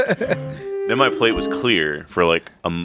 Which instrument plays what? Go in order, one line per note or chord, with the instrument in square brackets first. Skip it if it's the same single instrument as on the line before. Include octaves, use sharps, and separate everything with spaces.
[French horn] C4
G4
[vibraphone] D#4 E4 F#4
[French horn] G#3 [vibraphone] C#4 A4 F5